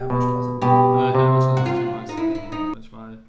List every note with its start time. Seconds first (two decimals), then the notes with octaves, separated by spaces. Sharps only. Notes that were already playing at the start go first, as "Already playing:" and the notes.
Already playing: G4
0.10 B2
0.62 B2 G4
1.15 C3
1.57 F#4
1.66 F4
2.09 D#4
2.17 E4
2.35 E4
2.52 D#4